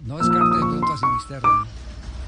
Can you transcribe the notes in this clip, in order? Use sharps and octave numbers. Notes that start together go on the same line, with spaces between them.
A#2 F3 E6
E6
D#6
D#6
C#6
C6
C#6
D6